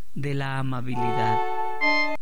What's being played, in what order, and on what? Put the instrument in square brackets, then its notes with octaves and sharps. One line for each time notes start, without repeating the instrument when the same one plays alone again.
[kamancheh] F#4 A4 [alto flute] A5
[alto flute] D4 [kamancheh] D#5 A5 [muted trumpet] C6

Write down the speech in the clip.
de la amabilidad.